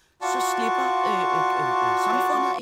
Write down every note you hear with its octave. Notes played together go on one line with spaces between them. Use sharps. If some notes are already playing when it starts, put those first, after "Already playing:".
F4 F#4 D5 A5 C#6